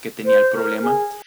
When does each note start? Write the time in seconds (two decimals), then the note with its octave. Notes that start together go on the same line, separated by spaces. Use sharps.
0.24 C5
0.53 A#4
0.82 G#4